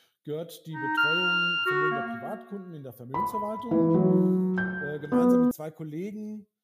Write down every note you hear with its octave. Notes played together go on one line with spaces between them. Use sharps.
D#4
F6
F#4
A#3
B5
E3
F#3
G6
B3